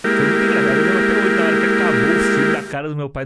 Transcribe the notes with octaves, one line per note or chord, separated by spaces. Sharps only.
G#3 A#3 E4 G4 A#4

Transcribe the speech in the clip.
Foi muito engraçado. Eu lembro até hoje, na hora que acabou o filme, da cara do meu pai,